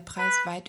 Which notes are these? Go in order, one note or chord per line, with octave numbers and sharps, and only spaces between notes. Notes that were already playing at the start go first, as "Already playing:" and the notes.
B4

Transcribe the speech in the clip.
Preis weit